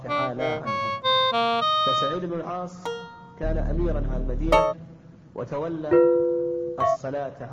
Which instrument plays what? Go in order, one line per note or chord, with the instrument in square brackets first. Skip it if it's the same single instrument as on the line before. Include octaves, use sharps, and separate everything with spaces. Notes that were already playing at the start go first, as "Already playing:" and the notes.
[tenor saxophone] D4
D#3
C#5
C5
A#3
D#5
[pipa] A#4
[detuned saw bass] D1
[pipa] A4 C#5 D#5
[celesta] F4 B4
E5 F5 C#6